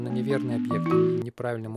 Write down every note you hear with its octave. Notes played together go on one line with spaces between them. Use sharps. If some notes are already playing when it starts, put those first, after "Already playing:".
Already playing: D4
A3
D4
B3
E3
E4
E3 F#4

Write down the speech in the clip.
на неверные объекты, неправильным